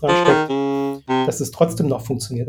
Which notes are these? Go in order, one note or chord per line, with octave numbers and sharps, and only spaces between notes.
F3
F3
D#3
C#3
C3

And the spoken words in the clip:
dran steckt, dass es trotzdem noch funktioniert.